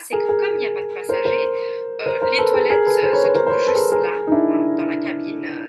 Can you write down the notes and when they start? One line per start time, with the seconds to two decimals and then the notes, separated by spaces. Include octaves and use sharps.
0.13 G#4 A#4
0.29 G#4 A#4
1.09 A#4 C5
1.25 A#4 C5
2.06 A#4 C5
2.22 A#4 C5
2.38 A4 B4
2.54 G#4 A#4
2.70 G#4 A#4
2.86 A4 B4
3.03 A#4 C5
3.13 B4 C#5
3.24 B4 C#5
3.35 A#4 C5
3.46 C5
3.50 B4 C#5
3.67 A4 B4
3.75 G#4 A#4
3.92 G#4 A#4
4.27 D#4
4.32 D4 E4